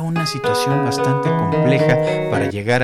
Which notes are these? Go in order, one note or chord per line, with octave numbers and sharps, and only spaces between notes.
G#4
B3
C#3
B3
E3
D#3
D#3
F#3
C#3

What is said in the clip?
una situación bastante compleja para llegar